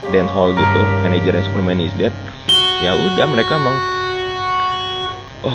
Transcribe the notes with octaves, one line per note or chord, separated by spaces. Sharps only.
G#3 A#3 C#4 G4
G2 C3 D#3 A#4
F#4 G7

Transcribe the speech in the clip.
dance hall gitu. Manajernya Superman is Dead ya udah mereka emang oh